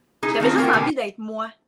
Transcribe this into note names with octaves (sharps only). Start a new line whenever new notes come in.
D#4 E4 G#4
D#3 A3 C4 F4
A#3 B3 F4 F#4 A#4 G5
B2 D3 D#3 G4 G#5